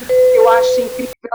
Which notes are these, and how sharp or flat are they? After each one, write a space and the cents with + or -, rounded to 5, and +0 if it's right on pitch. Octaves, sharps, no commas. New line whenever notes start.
B4 +45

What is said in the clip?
Que eu acho incrível